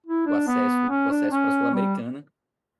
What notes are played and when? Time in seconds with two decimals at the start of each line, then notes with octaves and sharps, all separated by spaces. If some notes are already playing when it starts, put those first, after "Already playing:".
0.06 E4
0.27 D4
0.47 B3
0.89 C#4
1.11 D4
1.31 C#4
1.73 G3